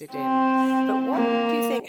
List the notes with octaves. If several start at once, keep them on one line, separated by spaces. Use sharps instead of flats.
C4
A#3